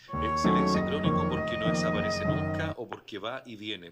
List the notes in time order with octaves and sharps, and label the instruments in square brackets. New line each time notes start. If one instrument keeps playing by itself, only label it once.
[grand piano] D#2 [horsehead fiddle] C#5
[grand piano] D#3 F#3 A3 C#4
[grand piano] F#1 [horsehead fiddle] D#5
[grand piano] F2 D#3 A#3 [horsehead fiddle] C#5
[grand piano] F1 [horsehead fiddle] D#5
[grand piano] F2 D#3 A#3
F#1
F#2 D#3